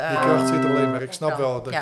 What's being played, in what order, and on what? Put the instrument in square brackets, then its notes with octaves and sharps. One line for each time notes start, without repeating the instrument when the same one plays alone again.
[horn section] C3 E5 [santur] C5 E6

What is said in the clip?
Die eh, kracht zit er wel in, maar ik snap wel, dat ja.